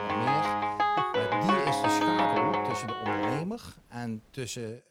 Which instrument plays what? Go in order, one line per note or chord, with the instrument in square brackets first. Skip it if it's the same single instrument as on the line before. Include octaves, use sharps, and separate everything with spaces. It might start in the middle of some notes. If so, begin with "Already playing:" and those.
Already playing: [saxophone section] G#2
[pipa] D#3
G#4
G#3
G#3
G#4
F#4
[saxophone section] F#2 [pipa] B4
[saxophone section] G#2 [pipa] G#3
[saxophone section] C#3 [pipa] F#4
[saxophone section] G#2 [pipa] C#3
[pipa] D#4
D#4
C#3
F#3
F#3
F#4
F#4
[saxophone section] G#2 [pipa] D#3
[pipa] D#3